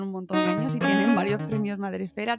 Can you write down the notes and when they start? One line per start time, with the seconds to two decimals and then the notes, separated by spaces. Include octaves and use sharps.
0.33 F#3 D#4
0.45 F#3
0.57 D#3
0.68 D#3
0.81 F3 C#4
0.92 F#3
1.04 A#3
1.16 F#3
1.28 C#3
1.39 D#3
1.52 C#3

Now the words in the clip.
un montón de años y tienen varios premios Madresfera.